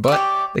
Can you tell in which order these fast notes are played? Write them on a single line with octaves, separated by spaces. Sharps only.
E5 D5 G4 C#5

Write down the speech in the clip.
but they